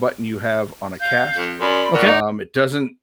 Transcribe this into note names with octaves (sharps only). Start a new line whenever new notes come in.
F5 G6
F2
F#2 D5 B5 C6
A#2 D5 F#5 C#6
D#4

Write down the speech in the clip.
button you have on a cache. Okay. Um, it doesn't.